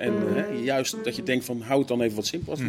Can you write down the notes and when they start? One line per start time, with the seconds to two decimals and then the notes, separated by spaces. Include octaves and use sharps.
0.06 G#3
0.18 F#3
0.28 G#3
0.93 A3
1.14 F#3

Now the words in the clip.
En uh, juist dat je denkt van, houd het dan even wat simpel als het